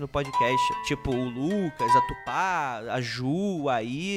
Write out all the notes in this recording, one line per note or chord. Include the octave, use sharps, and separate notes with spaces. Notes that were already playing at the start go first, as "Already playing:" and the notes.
C6
A3 B5
A3
A3
D#4
B5
G4 A#5
G4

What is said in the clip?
no podcast, tipo o Lucas, a Tupá, a Ju, a